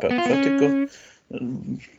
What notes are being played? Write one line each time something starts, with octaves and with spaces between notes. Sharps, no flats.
B3
F4
B3
C#4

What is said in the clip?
på det. För jag tycker mm,